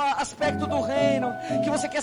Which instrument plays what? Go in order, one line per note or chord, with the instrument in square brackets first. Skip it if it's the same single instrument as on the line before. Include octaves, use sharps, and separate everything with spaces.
[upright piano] F#2 C#3 E3 G#3 F#5
E5
B2 G#3 C#4 E5
F#5
B2 G#3 C#4 E5
F#5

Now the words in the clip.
aspecto do reino, que você quer